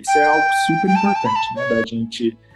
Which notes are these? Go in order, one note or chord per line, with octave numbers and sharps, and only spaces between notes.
G5
G5
A5
G5
A5
B5
A5
C#5